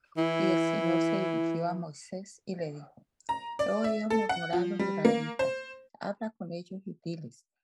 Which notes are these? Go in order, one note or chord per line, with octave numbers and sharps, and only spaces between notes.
E3 E4
A#5
D5
E5
A4
F#5
F3
G3
A#3
C5